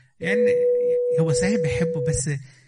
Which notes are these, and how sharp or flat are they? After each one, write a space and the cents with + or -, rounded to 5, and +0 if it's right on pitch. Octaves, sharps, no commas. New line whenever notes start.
B4 -15